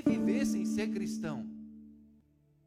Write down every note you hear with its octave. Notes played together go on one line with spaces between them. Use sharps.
A3 D4